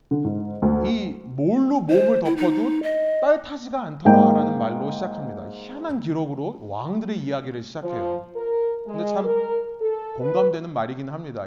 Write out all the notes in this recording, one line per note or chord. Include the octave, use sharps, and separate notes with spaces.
D3
G#2
D2
C5
E4
D#4
D#5
G#2 A#3 G5
F3
A#4
G#3
A#4
A4
B4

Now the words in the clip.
이 몰로 몸을 덮어도 따뜻하지가 않더라라는 말로 시작합니다. 희한한 기록으로 왕들의 이야기를 시작해요. 근데 참 공감되는 말이긴 합니다.